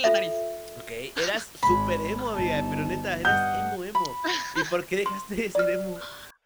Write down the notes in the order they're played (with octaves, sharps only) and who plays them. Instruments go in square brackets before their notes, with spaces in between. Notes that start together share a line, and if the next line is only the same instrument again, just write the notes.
[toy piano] F4 A4 E5
[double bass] G#1 G#3 [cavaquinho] B5
[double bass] G1 D#4 [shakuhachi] A5
[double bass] G2 [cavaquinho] D#5 [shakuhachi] F#5 [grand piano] G6
[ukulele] B5
[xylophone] C6
D5 F6